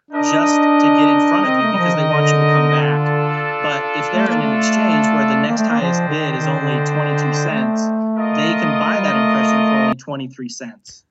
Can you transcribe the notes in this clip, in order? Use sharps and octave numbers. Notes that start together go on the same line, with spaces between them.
D4 D#4 A#4 D#5
C4
A3
G3
F3
D#3
D3
D4 F4 A4
A3
A#3
A3
A#3 D4 A4 C5 D#5 G5
A3
A#3
F3
D3
D#3
D#3
D3
A3
F4 A#4 D#5
A3
G3
A3